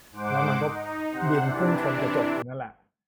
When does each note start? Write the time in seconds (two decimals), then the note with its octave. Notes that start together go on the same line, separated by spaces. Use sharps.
0.12 G#2 C5 F#5 D6
0.60 D#4
1.11 C3 C5 F#5
1.41 C3 E3 D4